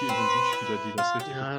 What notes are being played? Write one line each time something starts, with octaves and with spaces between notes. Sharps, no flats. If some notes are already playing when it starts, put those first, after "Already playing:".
Already playing: B4
C4
E4
F4
G4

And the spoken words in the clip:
die Intensivspieler, die das richtig Ja,